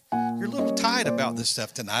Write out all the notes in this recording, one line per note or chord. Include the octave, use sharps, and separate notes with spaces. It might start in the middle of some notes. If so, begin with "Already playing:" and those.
A#2 F#5 G#5
G3 A#3 C#4 C#5 D#5
A#2 C5 D5